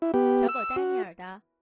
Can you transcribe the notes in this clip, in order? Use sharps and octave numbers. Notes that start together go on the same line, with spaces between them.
E4
B3 G4
E6
F#4